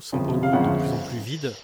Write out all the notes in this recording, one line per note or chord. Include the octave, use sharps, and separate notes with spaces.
G1 F2 C#3 F3
F5
G1 F2 C#3 F3 F#5